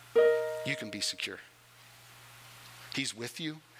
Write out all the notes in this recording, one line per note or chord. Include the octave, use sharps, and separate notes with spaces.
A#4 D#5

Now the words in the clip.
you can be secure. He's with you,